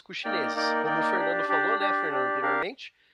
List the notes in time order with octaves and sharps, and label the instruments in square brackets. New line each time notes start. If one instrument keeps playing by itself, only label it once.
[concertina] A#3 D#4 A#4 D5 G5
A#3 D#4 A#4 D5 G5
A#3 D#4 A#4 D5 G5
D4 G4 D5
D4 G4 D5
D4 G4 D5
D4 G4 D5
D4 G4 A#4 F5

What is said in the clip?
com os chineses. Como o Fernando falou, né, Fernando, anteriormente.